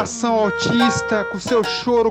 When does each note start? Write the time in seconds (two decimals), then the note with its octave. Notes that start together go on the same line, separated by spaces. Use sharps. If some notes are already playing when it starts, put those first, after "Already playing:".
0.44 A#4
0.80 C5 G5 C#6
1.47 E4 B4
1.63 F#3 A#4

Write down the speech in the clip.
Nação autista, com seu choro